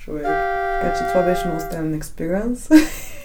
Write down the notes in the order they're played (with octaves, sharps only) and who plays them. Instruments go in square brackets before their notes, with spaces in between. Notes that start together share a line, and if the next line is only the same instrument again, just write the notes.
[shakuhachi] G4 [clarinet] F5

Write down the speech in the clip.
човек. Така че това беше много странен експириенс.